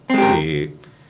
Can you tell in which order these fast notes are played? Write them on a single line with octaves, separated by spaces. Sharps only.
C4 G#3 G4 A#4